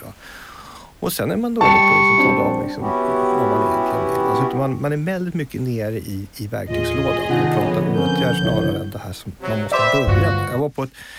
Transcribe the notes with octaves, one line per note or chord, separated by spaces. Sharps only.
G3 G4 A5 C#6 C#7
C4 D4 F#4
B3 C#4 E4 F#4 G4
D#2 A2 F4 G#4 D#5
C3 D#3 D4 F4 F#5
F2 D3 B3 C#5
C4 C#4 A#4 G6
C2 C#3 E4 C#5
C3 F#3
G4 B4 C5 D5 E5
D2 G2 E3 F4 F#4